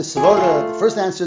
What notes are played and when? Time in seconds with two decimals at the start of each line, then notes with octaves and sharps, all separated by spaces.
0.17 G#4
0.23 A3
0.30 G#4
0.37 F4
0.44 A3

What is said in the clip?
svara, uh, the first answer